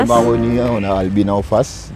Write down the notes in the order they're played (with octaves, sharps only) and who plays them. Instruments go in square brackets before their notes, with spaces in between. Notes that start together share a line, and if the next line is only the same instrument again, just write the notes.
[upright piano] A#2 F3 A#3 D4